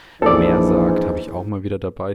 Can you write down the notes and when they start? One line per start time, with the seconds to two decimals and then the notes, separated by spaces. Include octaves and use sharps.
0.22 A#1 G#2 E3 A4 D5